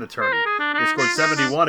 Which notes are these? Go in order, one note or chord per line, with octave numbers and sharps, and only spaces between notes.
C5
A#4
G#4
D4
D4
D#4
F4
D#4
D4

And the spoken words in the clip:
the tourney. They scored 71